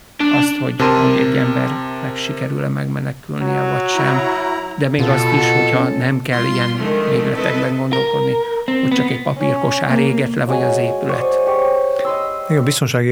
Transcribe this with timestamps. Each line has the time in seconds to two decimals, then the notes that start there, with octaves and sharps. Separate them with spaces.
0.20 D4
0.79 C3 A#4 A5 C6 D#7
3.42 F#3
3.93 E4 A#5
4.99 B2 F4 A4
5.73 C#4
6.31 G3 F4 C6
6.77 D3 D#3 F3 G#3 A3
7.33 C4 E4 A4 B4 D#5
7.93 A#4
8.68 C4
8.92 B3
9.38 C#4
9.87 A#3
10.47 F#3 G#3 G#5
11.09 C5 D5 C#6 D#6
11.46 G4 C5 C#5
12.05 D#5 B5 C6 E6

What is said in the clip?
azt, hogy, hogy egy embernek sikerül-e megmenekülnie, vagy sem, de még azt is, hogyha nem kell ilyen végletekben gondolkodni, hogy csak egy papírkosár éget le, vagy az épület. Még a Biztonsági